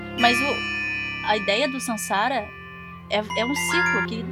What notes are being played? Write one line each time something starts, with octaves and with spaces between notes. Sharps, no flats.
D6 A6 B6 D7 D#7 F#7
B5 C7
A5 B6 C7 F7
A#5 C6 D6 F6 G#6 A6
D7